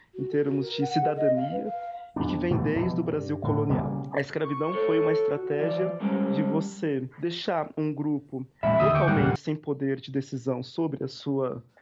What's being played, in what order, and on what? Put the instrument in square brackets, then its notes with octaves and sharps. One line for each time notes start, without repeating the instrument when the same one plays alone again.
[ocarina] F#4
A4
F#4
A#4
F#5
G#4
D#5
F5
B4
F5
[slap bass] F2 B3 D4
A#2 E3 A3 B3
B2 E3 F3 G3
G2
A2 D3
B1 C#3 G3 A#3
[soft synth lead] C#6
[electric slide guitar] A4 C#5
[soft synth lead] F#4
[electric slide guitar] E3 F3 [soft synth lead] D5
[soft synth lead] G3 [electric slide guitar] G#3 C#4 A#4
[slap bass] A1 A#2 G#3 [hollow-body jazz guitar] E5 [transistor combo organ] B5
[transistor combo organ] D#2 D#6 E6 [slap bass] D3
[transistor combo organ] G5 C#6 D6
[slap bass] G#1 [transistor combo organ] A#2 F#5 [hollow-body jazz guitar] G3
[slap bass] E1 C2 F2